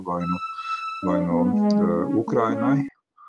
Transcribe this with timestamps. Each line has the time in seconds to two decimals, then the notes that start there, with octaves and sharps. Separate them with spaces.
0.21 E6
0.58 E6
1.02 D4
1.30 B3
1.52 G#3
1.97 C#4
2.27 A3
2.49 C#4